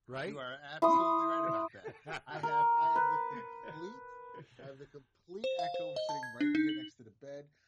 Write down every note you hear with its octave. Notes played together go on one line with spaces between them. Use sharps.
E4 C6 D#6
A#4
B4
C5
F5
C5
D#5
A5
G#6
D4
D#4
F#7